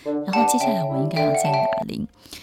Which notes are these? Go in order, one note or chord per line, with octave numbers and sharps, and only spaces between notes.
D3
G3 B3 D4 F#5 A5
C#3 E5 G5
G3 C#4 E4
D3 E5 G5
F#5
G3 C#4 A5
E5 G5